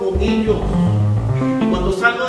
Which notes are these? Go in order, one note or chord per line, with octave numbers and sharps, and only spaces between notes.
C#2
A3
A#1
G1
F3
G#2
G#2
A1
C3
C4
A3
G1